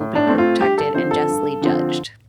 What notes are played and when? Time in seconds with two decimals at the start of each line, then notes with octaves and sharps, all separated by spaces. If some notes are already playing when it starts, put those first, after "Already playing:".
Already playing: A2
0.15 D4
0.26 A3 C4
0.38 F4
0.61 G2 G4
0.78 A4
0.94 D3 F3 C4 C5
1.11 A4
1.28 G2
1.62 D3 F3 C4